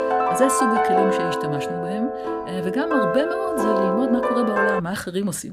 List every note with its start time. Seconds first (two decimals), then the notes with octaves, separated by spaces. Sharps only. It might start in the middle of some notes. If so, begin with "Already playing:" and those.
Already playing: A3 C4 E4 C5 D5 E5
0.10 F#5 A5
0.20 E6
0.26 B5 D6
0.43 A5 C6
0.59 G5 B5
0.76 F#5 A5
0.92 A3 C4 E4
2.24 A3 E4
2.91 C5 E5
3.57 F#3 C4 E4
4.23 B4 D5
4.56 A4 C5